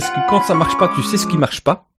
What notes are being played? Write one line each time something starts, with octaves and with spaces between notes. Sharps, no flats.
F4 F#5
B5
C#4
C#6
G#3 D6
F3